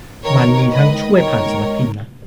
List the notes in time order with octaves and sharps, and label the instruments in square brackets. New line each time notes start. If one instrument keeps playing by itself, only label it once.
[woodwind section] D#3 [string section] A#4 C#5
[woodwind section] D#3
[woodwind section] G#3 [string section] B4 D#5
[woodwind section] D#3
[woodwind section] D#3 [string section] A#4 C#5
[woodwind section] G#3
D#3